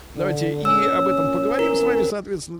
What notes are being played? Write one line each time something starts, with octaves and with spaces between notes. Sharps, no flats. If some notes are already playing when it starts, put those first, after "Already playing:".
D3
A#2 C#4 E6
E3 C4 C#4 A#4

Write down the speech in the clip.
Давайте и об этом поговорим с вами, соответственно.